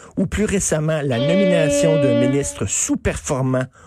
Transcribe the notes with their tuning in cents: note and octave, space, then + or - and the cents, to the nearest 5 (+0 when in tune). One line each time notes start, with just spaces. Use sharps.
D4 -40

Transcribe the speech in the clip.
ou plus récemment la nomination d'un ministre sous-performant